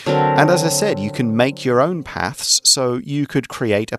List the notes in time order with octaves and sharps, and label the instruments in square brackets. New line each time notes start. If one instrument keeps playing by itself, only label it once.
[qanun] D3 F#3 C4 A#4